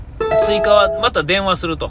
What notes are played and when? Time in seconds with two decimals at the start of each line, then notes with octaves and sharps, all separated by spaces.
0.20 A4
0.31 E5
0.42 G#4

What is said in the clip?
追加はまた電話すると。